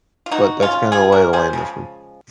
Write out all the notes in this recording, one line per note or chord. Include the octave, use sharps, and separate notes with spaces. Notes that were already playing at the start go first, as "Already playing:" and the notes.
F4
D#4 F#4
C#4 F4
F4 G#4
F#4 A#4
G#4 C5
C#3 F3 G#3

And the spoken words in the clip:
but that's kind of the lay of the land this week.